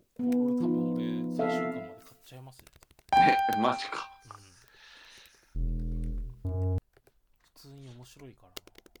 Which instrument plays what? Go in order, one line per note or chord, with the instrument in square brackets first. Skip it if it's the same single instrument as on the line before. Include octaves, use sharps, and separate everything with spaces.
[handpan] B3
F3 D#4 F4
C4 A4 E5 F5
[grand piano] G5
[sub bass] E1
F#2